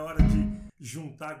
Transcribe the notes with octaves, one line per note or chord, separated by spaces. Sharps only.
G#3